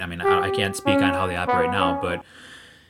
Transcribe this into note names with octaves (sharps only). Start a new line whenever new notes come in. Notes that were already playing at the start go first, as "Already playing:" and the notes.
G4
C#4
B3
C#4